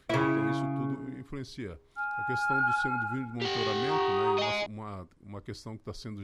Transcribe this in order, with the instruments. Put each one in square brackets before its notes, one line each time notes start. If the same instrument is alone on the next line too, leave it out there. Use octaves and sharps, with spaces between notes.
[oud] C#3 E4
[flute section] G#5 F6
[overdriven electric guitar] G4 F#5
[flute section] A#5 C#6 D#6
[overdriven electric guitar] D#5 G#5